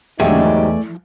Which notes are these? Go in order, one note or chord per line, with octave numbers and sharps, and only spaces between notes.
E2 G#2 F#3 A3 D#4 G4 D5 G#5